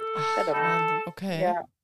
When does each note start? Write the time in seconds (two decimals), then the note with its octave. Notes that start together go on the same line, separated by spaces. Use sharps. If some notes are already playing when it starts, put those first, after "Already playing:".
Already playing: A4
0.49 G3 B3 D#4 F#4 A4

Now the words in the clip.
Ach, Ja, dann- Wahnsinn, okay. Ja,